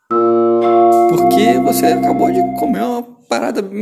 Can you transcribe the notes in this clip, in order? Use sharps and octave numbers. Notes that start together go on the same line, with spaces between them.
A#2 E6
F4 F5 C#6 E6
C2